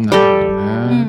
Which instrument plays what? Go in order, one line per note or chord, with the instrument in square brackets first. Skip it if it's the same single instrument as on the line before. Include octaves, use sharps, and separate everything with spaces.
[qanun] G3 G4 A4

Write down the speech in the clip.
なるほどね。